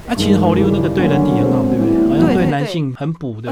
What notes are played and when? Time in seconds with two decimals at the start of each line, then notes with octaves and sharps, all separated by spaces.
0.16 G2 D#3 G#3
0.57 C#3 E3 G3
0.98 D3 F#3 A#3 C#4
1.39 B2 G#3 C4
1.79 A2 E3 G3 B3 E4
2.19 E2 B2 F#3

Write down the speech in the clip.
那其实猴溜那个对人体很好，对不对？好像对男性很补的。